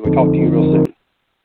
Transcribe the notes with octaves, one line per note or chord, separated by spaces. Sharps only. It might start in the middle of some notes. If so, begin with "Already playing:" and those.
F2 D3 F3 C4 D#4 A4
A#4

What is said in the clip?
We'll talk to you real soon.